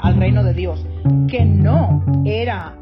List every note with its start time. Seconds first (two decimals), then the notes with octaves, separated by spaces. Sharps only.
0.04 E2 G2 B2 G3
0.15 G2 G3
0.27 B2 B3
1.05 C#3 C#4
1.39 F#2 D3
1.59 D3
1.73 E3
1.90 D3 D4
2.07 C#3 C#4